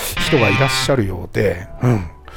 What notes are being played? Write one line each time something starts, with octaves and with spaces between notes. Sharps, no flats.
F3
D#3
C3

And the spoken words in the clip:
人がいらっしゃるようで、うん。